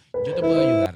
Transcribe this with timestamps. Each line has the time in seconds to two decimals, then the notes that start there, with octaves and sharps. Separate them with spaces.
0.14 B4
0.33 C5
0.42 E4 B4
0.56 C5